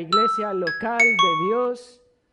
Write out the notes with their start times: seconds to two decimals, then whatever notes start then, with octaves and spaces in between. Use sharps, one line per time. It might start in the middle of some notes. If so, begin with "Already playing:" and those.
0.13 E6
0.67 G#6
1.00 C#7
1.19 C#6